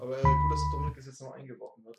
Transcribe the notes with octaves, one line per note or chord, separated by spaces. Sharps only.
D2 B5